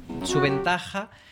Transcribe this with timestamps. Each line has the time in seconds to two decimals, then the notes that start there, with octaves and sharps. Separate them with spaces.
0.09 E2
0.21 F#2
0.28 F2 F#4
0.46 F#2 G4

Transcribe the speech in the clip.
su ventaja